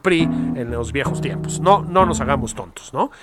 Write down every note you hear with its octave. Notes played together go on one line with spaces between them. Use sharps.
D#1 E3 B3 C#4
D#2
D1 D#3 F#3
B1 E2 A3